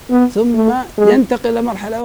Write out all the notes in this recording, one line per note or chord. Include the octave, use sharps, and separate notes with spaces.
B3
A3
G#3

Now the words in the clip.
ثم ينتقل إلى مرحله